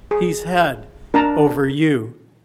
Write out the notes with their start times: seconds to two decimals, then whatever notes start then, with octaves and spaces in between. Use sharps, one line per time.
0.11 G#4
1.14 D4 A#4 A5 A#5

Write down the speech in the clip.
He's head over you